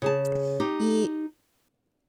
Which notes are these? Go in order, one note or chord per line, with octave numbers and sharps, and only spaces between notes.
C#3 G#4 A5
D#4 G4